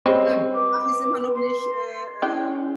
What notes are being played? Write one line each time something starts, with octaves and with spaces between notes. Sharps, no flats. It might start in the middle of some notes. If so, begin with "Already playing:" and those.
G3 G#3 C4 C#4
B4 D6
C6
C#4 D4 E4 G5